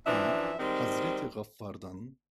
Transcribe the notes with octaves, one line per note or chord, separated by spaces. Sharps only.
F#2 E3 F3 D4 E5
D#3 G3 G#3 C4